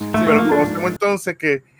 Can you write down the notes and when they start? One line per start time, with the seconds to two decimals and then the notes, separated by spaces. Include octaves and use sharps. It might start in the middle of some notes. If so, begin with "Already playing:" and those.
Already playing: G#2 G#3
0.14 G#2 A3
0.27 A3
0.38 F3 A#3
0.52 D4
0.63 G#2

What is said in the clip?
Pero conocemos entonces que